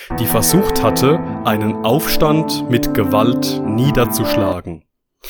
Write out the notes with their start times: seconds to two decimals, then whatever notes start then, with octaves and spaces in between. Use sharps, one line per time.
0.10 E2
0.30 E2
0.49 A4
0.69 C4
0.88 E3
1.08 E2
1.28 A2
1.48 A3
1.67 A2
1.87 A2
2.07 D4
2.27 A3
2.46 D3
2.65 D3
2.85 C4
3.05 C4
3.24 D3
3.44 G4
3.64 A2
3.84 A2
4.03 A2
4.22 D4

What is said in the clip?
die versucht hatte, einen Aufstand mit Gewalt niederzuschlagen.